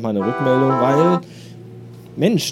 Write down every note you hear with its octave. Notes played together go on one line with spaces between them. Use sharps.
E4 G4 B4 F#5
C4 E4 A4